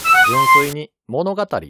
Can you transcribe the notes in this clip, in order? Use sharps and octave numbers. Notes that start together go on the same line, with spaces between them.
E6
F#5
D#6
C6